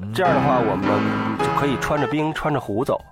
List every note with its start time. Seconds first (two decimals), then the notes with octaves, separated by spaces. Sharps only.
0.25 C#2 C3 E3 G3 C4 G#4 G#5
0.82 A1 G2 D#3 G3 C4
1.39 C#2 C#3 E3 G#4 G#5
1.97 A4